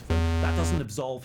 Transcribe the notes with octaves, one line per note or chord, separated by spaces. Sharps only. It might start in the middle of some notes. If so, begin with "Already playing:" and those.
E2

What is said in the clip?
of them that doesn't absolve